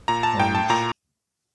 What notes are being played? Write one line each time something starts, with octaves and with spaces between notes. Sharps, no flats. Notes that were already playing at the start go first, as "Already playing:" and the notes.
A#2 A#5
A5
A2 G5
A5
A#2 A#5